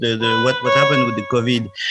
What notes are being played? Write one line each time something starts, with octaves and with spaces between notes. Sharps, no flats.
B4
C#5